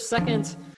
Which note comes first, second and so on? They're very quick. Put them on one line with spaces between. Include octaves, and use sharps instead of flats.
F3 D4 D#3 C#4